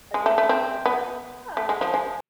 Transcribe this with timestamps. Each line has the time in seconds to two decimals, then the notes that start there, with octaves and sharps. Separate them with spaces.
0.14 G#3
0.26 A3
0.38 A3
0.49 C4
0.86 B3
1.57 A3
1.69 G#3
1.81 F3
1.94 G#3